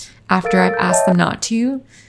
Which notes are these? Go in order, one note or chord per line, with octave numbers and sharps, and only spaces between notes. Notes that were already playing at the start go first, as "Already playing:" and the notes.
A4 A#4 F5 E6 A6 D7
A6
G6
C#5 D#5 E5 G5 A5